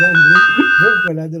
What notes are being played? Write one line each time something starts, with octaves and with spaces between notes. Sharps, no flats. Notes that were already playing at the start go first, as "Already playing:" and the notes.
Already playing: G6 E7
F#6
D#6